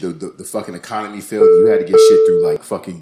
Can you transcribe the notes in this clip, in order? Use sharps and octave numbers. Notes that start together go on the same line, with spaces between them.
A4
A4